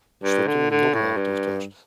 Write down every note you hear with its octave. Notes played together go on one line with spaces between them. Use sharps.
G2
D3
D3
A2
G2